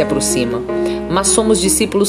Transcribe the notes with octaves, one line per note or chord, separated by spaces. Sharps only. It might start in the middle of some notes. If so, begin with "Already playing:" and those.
Already playing: G#3
D#4
F4
F#4
G#3 F4
F#4
F4
D#4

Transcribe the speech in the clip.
aproxima, mas somos discípulos